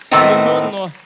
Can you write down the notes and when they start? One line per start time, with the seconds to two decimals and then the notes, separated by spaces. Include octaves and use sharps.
0.11 A2 D#3 A3 B3 C4 D#4